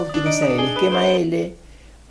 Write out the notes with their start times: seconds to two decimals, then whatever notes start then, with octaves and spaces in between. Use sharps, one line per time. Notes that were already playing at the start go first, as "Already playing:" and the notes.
Already playing: D5
0.09 D4 D#6
0.26 D#4 D7
0.42 D#6
0.58 G#4 G7
0.76 B4 D#6
0.92 C5 G7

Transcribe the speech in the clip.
utilizar el esquema L